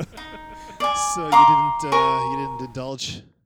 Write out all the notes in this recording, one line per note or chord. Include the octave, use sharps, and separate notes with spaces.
D#4
D5 G#5
F5 A#5 C6 D6
A#4 G#5 C#6